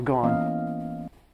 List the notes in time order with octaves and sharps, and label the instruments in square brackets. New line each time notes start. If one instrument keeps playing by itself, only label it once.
[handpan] E3 A#3 B3 C#4 D#5 F5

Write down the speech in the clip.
gone.